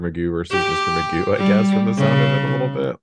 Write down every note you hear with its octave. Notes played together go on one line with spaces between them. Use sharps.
G4
G3
C#3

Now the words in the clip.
Magoo versus Mr. Magoo, I guess, from the sound of it a little bit.